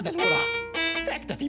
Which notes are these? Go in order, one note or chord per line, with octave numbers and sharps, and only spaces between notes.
A#4
E4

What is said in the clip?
هذا الهراء؟ سأكتفي